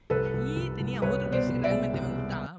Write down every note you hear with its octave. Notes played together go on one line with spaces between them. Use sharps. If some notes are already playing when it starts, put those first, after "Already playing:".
C2 A4 B4
C2
C2
C2
C2 B4 C#5
B2
C5 D5
C2
D5 E5
G#3
C2
G#3